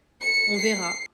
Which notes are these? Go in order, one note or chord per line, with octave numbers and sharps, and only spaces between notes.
C#7
C7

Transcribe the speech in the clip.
on verra.